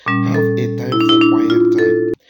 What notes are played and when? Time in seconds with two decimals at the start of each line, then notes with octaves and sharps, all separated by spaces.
0.06 A#2 G3 C#4
0.34 A4
0.92 E4
1.01 D4
1.09 E4
1.21 D4
1.50 F4
1.78 A4